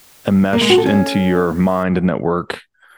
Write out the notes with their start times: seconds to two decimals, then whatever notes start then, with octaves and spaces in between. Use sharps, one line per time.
0.53 A#3
0.61 G#3
0.70 F#4
0.78 A4
0.86 C#4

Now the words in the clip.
enmeshed into your mind and network,